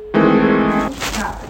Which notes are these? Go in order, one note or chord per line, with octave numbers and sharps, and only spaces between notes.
D#3 E3 G#3 A3 C4